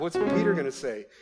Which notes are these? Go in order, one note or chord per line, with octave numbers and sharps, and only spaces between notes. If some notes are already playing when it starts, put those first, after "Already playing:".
F#4
G#3
C#4
F3